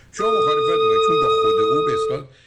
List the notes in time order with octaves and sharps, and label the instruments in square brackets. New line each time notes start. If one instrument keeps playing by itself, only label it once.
[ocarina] A4 [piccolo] D#6